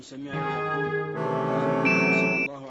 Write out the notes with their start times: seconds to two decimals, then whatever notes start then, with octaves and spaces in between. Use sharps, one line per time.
0.33 D#3 G#4
1.14 C3 E3 A3 C#4
1.85 F#3 D7 E7